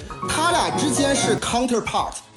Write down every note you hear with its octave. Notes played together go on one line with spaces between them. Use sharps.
D#6
A#2 F#3 C#6
A#5
F#5
A#2 F#3 G#5
D#5
F5
C3 F#3 F#5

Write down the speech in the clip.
它俩之间是 counterpart，